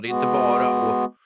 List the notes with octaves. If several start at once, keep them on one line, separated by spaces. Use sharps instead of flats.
G#3 B3 F#4